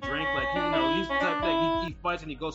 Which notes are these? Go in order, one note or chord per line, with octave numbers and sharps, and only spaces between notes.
C#4
C#4
C#4
D4
E4
C#4
D4
E4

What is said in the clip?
drink, like he you know he's the type that he, he fights and he goes